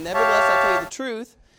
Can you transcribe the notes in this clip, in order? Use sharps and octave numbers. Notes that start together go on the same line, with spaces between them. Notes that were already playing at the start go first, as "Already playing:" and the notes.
G4 C#5 E5 F5 A5